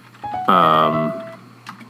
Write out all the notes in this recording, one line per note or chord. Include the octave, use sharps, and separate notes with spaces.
G#5
F#5
E5
D#5
D#5
E5
E5